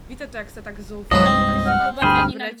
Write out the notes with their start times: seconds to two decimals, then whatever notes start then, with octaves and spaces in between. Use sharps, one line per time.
1.11 C2 G2 F3 F#3 G#3 B4 D#5
1.26 C4
1.65 F#5 F6
2.02 D2 G2 G#4 C5 G5 B5 F6